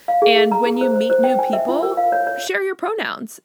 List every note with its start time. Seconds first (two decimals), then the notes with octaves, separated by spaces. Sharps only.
0.08 F5
0.22 G#4
0.36 G#4
0.52 A#5
0.66 G#4
0.81 C5
0.96 C5
1.10 C5
1.24 G5
1.39 G#5
1.53 E5
1.69 F4
1.83 A#4
1.97 F5
2.12 C#5
2.27 C#5